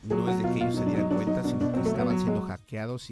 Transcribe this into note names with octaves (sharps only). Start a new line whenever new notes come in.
F#3 G#4
F#3 F#4
B2 F4
B2 F4
D#4
F#3
D4
F#3 D#4
F#3 D4
F#3 D#4
B2 D4
B2 D4
C4
F#3
A3
F#3 B3
F#3
F#3 G#3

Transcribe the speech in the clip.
no es de que ellos se dieran cuenta, sino que estaban siendo hackeados